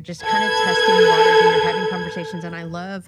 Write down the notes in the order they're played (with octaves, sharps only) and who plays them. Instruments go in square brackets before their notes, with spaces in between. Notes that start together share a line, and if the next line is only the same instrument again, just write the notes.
[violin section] A4 B4 G#6